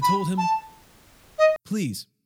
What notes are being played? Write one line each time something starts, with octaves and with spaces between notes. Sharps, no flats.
B5
A5
D#5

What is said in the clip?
told him, Please